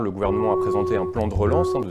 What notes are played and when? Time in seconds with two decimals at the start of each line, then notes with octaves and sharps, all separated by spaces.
0.24 F2 F#4
1.16 F2
1.35 F#2
1.46 F2 F#4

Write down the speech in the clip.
le gouvernement a présenté un plan de relance hein, de